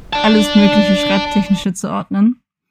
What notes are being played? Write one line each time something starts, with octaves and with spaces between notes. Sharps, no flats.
D5 A5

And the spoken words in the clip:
alles mögliche Schreibtechnische zu ordnen.